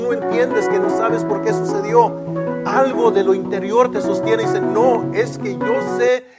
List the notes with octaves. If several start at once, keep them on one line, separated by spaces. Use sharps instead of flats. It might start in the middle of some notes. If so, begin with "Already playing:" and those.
Already playing: F#3
C#4
F#4
F#3 E4
C#4 B4
F#4
F#3 G#4
E4
C#4 F#4
E3 E4
C#4 E4
E3 F#4
C#4 G#4
E3
C#4
E3
C#5
B3 B4
F#3
G#4
B3
E4
F#4
F#3
B3
F#3
B3
F#3
C#4
F#3 E4
C#3 E4
C#3 F#4
B3 E4
E4
F#3 F#4
C#3
C#3
B3
C#4 B4
G#4
F#3
F#4